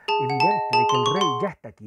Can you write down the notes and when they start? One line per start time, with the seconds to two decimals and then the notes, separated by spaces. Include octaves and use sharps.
0.08 G#4 A5
0.30 F#5
0.40 A5
0.51 D#5
0.73 G#4 A5
0.89 C6
0.95 G#4
1.06 C#6
1.16 F#5 C6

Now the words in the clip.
evidente de que el rey ya está aquí.